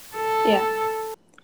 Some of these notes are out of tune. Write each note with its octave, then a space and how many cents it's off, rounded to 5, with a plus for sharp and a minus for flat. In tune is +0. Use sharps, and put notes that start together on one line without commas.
A4 +0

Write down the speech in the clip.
yeah.